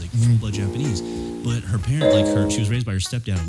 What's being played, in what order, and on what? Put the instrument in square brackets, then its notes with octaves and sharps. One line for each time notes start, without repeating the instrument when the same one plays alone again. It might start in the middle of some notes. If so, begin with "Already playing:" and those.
[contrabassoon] A#1
[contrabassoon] G#2 [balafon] B4 C#5 D#5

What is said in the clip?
like mm-hmm. full blood Japanese, but her parent, like her, she was raised by her stepdad, a